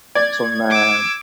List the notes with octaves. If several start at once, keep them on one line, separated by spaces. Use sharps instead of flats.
D5 G#6
D6 E6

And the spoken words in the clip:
som eh,